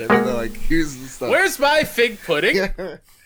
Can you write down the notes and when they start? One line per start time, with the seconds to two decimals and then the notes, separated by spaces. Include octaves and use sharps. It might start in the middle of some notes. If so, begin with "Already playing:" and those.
0.10 G#3 A#3 A#4 F#5